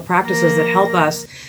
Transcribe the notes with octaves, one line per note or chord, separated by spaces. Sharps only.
F3 A#3 A#4 A#6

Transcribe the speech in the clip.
practices that help us